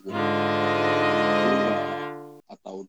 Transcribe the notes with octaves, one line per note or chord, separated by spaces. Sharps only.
G#2 D3 F4 D#5